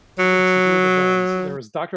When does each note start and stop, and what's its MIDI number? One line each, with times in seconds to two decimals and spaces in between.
0.19 1.53 54